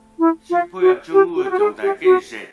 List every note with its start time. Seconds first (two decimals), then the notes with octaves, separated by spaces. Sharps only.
0.19 E4
0.50 F4
0.81 F#4
1.12 G4
1.36 F#4
1.43 G4
1.50 F#4
1.59 G#4
1.83 G4
2.05 F#4